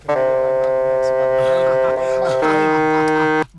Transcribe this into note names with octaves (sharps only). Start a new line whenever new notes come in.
D3
C3
C3
D#3